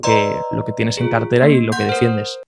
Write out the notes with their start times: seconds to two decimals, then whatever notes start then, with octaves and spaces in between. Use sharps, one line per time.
0.03 B4 D5 D#5 A#5 C6
0.97 F4 G#4
1.42 A#3
1.72 F#5 C6 G6
1.89 A#4 C5